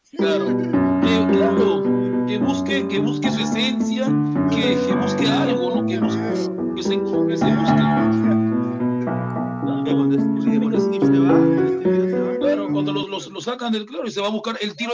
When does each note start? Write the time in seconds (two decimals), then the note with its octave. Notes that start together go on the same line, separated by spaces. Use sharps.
0.19 G3
0.46 B2
0.73 F#2
1.02 F#2
1.29 G3
1.57 G3
1.84 B2
2.13 B2
2.41 F#2
2.68 G3
2.96 D3
3.24 D2
3.52 A3
3.80 A3
4.07 D3
4.36 F#2
4.63 B3
4.90 G1
5.19 C#3
5.46 B3
5.74 A2
6.02 A1
6.29 F#3
6.58 E2
6.85 G3
7.13 E3
7.41 D2
7.68 D2
7.97 A2
8.24 A2
8.51 B2
8.80 B2
9.07 B1
9.36 B1
9.62 C#3
9.91 C#3
10.18 A3
10.47 A3
10.74 G3
11.02 C#3
11.29 E3
11.57 F#4
11.85 F#3
12.13 B3
12.41 D4
12.68 D3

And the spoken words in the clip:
así, claro. Que, claro, que busque, que busque su esencia, que, que busque algo, ¿no? Que busque, que se, que se busque. Claro, Que cuando, que Steve se va, cuando Steve Iba se va. Claro, cuando los, los, los sacan del claro y se va a buscar el tiro